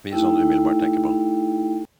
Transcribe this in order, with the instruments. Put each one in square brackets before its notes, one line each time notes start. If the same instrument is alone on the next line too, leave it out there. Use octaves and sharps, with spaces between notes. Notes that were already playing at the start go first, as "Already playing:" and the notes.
[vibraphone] A3 D#4 E4 G4 A4 G5